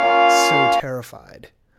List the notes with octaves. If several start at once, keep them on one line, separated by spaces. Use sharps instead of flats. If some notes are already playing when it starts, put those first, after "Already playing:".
Already playing: A#3 C#4 F4 F5